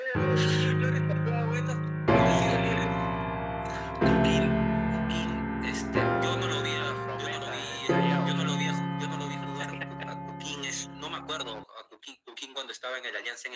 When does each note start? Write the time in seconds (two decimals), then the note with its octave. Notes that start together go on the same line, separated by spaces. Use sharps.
0.15 G#2 D#3 F#3
2.08 C2 A#2 F3 A#3 C#4
4.01 C#2 C3 F3 A3
5.95 A#2 G3 C4 F4
7.89 C#3 F3